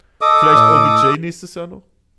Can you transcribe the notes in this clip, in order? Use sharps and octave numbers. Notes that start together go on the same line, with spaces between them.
A4 D#5 D6 D#6